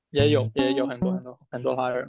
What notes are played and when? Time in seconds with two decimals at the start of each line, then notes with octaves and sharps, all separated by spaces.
0.19 A2
0.59 C#4
1.02 F#3